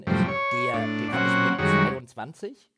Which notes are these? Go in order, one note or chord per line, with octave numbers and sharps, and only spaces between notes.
F#2 A2 C3 F3 G3
C#5
A2 D4
A#2 F#3 C4 C#4 F#5
F#2 D#3 G3 G#3 F#4 C#5